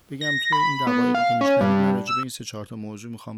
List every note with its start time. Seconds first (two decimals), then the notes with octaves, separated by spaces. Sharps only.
0.21 A#6
0.53 B5
0.87 B3
1.15 F5
1.41 C#4
1.61 G2
2.07 E6